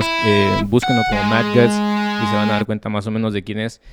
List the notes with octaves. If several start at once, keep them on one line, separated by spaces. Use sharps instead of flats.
E4
F#5
G#3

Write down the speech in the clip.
eh, búsquenlo como Matt Guts y se van a dar cuenta más o menos de quién es.